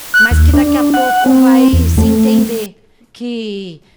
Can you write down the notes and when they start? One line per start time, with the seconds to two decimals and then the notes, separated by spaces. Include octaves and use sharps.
0.14 F#6
0.31 D#2
0.53 D4
0.94 F#5
1.26 C4
1.73 E2
1.98 A3